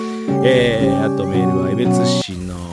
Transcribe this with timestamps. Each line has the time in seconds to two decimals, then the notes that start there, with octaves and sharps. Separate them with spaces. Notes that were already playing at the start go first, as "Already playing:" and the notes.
Already playing: A3 F#4
0.28 C#3 G3 C#4 G4
0.80 C#3 G3 C#4 G4
1.33 B2 F#3 C#4 F#4
1.85 B2 F#3 C#4 F#4